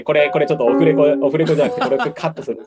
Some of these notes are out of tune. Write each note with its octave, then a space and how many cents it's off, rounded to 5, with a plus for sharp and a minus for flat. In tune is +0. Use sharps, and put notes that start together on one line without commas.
C5 +0 F#5 -25
C#4 +0 G4 +30 C5 +0
B4 +0 F#5 +0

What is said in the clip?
これ、これちょっとオフレコ、オフレコじゃなくて、これカットする。